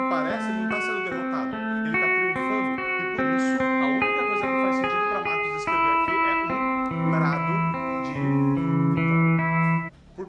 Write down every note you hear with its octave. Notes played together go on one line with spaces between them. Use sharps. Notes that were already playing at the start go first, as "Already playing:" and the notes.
Already playing: C4
A3
F#4
C4
A3
F#4
C4
F#4
C4
C4
G#4
C4
G#4
G#4
E4
E4
C4
E3
E4
C4
C#3
E3
E3
E4